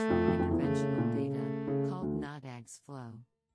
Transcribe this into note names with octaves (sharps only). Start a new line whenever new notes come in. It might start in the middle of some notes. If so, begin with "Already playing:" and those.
Already playing: A3
F2 F3
F2 F3
F2 F3
E2 E3
C#3 A3
C#3
A#2
C#3
A3
C#3
D2 D3